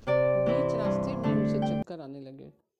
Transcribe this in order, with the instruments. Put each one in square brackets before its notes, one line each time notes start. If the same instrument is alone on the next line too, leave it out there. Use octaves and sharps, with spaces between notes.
[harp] C3 D5
E3 C4 E4
G2
D3 A3 D4
G5